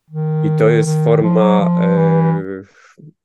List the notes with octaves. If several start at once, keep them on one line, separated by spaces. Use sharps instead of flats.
D#3
D#3
F3
F#3
F3
E3